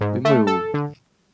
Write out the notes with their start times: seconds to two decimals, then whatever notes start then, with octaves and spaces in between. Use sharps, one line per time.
0.01 G#2
0.25 A3
0.47 A4
0.74 D3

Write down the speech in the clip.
Vi må jo